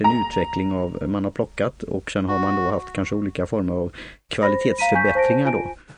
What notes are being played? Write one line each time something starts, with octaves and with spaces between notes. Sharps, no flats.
A#5
F#4
C5 B5 A#6
F5 A#5 B6 D#7
G#5 C#6 G6 B6
C5 A5 A#6 D7
F4 G#5 D7